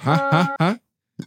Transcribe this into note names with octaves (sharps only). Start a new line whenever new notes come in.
C#4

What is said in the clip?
Ha, ha, ha.